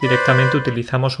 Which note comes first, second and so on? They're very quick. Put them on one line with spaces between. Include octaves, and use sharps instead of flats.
B5 D5 B4 C5